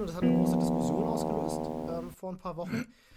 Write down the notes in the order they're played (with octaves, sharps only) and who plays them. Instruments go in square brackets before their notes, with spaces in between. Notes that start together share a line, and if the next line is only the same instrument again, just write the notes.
[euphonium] D#2 [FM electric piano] F3 B3